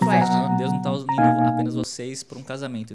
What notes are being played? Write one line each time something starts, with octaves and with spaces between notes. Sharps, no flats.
B2 F#3 B3 A#5
G#5
F#5 A#5
A#5
B2 A#3 D#4 F5 G#5